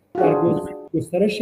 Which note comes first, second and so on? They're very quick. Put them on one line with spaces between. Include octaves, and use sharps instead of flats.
F4 F#4 G#4 D4 C5